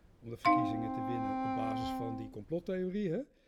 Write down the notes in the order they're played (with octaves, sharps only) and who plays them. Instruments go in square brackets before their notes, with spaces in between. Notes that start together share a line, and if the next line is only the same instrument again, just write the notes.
[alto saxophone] C4 [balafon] D#4 F5 C6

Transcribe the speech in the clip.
om de verkiezingen te winnen op basis van die complottheorieën,